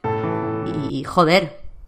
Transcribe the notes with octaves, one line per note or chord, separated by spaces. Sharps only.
A2 A4
E3
A2
E3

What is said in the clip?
y joder,